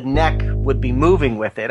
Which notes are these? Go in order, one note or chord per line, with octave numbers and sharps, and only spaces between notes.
G#1